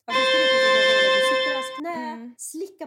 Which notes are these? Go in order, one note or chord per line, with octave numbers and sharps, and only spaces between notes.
C5 A6